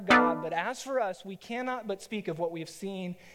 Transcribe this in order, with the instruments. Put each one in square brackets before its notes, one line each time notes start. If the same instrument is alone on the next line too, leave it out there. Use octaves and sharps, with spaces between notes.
[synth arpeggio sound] B3 D#4 A4 B4 D5 F5